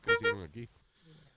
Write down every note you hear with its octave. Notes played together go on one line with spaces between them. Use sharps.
A#4
A#4